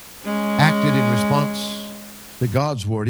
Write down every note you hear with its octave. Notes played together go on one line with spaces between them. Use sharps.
G#3 C#4